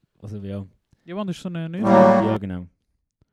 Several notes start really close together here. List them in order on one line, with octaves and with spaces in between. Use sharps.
A2 G3 A#3 F#3